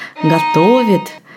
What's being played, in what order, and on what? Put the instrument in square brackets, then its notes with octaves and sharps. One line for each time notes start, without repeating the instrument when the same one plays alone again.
[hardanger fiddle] D#4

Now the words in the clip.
готовит